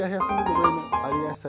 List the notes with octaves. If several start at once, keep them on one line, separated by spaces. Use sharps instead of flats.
C6 D#6
G5
G#5
A#5
C6
A#5 D6
G#5 C6
C6